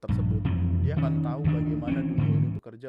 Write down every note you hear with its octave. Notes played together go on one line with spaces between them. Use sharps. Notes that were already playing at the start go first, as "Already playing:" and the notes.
A#1 G2
F2 C3 E3 F3
D#3 C#4
D2 D#3 D4
E3 C4 C#4
G#2 D3 E3 A3